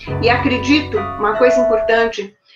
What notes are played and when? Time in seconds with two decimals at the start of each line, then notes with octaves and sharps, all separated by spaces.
0.07 C#2 F#2 B4 D5
0.35 B5 D6 A6 A#6
0.95 D5 F5 C#6 D#6 F#6 B6
1.34 E5 A5 F#6 A6 A#6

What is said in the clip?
E acredito, uma coisa importante,